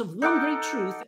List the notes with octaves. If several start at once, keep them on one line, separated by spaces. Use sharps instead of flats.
D#4 A4 F#5 D6